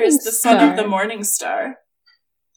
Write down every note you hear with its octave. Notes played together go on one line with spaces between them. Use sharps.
B3
D4